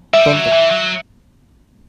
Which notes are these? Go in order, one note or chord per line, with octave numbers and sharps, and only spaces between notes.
G3 E5
F#3
E3
F#3